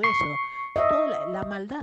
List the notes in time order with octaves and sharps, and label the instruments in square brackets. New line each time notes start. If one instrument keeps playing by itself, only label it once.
[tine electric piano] C#6 C7
[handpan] D#5 E5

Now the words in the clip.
eso. Toda la, la maldad